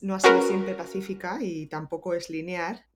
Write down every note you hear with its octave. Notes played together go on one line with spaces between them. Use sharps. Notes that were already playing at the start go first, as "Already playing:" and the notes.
C#4 F#4 G#4 A#4 B4